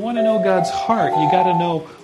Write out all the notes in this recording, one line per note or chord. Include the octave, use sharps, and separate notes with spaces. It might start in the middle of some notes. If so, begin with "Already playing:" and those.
G4 C5 E5
F5 G5
F#4 B4 D5 F5 G5
G5 A5
F#5 G#5
A5
G#5